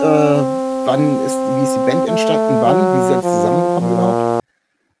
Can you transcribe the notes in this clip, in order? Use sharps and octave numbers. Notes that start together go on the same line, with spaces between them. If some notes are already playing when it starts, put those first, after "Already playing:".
Already playing: C#4
C4
A3
F#3
F3
A#2